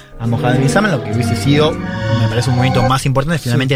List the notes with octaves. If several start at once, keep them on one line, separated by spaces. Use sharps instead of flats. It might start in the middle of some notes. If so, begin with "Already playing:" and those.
D3 A#3 B3 G4
E4 G#4
G2 A#3 F5 C#7
G2 C3 F3 F#5 D6
A2 C#5 A#5 F#6 G#6 A6
F#2 C5 F#5 G5 C#7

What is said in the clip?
a Mohammed bin Salman, lo que hubiese sido, me parece un movimiento más importante, finalmente